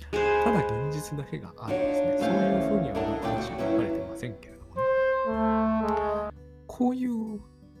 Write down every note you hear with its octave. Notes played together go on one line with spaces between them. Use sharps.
G#3 G#4 B4 C5
D4 D#4 F4 F#4 C#5
D#2 E3 A3 C#4 C5 F5
D4 E4 A4 A#4 D#5 F#5
A#2 C#3 A3 F4 D5 G5
F#4
F#3 C#4 E4 B4
C5
A3
G#3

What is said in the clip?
ただ現実だけがあるんですね。そういうふうにはあの話は書かれてませんけれどもね。こういう